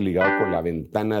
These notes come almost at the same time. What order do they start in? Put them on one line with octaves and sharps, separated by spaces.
B4 D4 G4